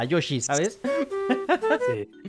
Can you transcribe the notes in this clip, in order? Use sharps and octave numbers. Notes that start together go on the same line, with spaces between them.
C#5
G4
A4
B4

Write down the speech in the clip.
a Yoshi, ¿sabes? Sí.